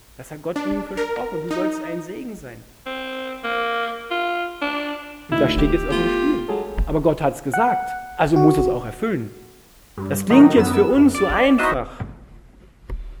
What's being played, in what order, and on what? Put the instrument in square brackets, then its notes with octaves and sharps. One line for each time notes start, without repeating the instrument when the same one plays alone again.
[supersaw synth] D4
A#4
D#4
[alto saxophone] C4
A#3
F4
D4
[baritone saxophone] D2 [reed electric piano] D#3 D#4 [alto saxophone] E4
[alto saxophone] G4
[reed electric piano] A3 B3 [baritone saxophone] F4
[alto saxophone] F#3 [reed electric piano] G#3 G#4 A4
[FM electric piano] F#5
F#4
[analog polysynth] G2
A2 D#3 F#3 D#4
F#2 B3 E6
F#2
D5
D#4 E4 F#4 C5 D#5 E5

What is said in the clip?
Das hat Gott ihm versprochen. Du sollst ein Segen sein. Und das steht jetzt auf dem Spiel. Aber Gott hat es gesagt, also muss es auch erfüllen. Das klingt jetzt für uns so einfach.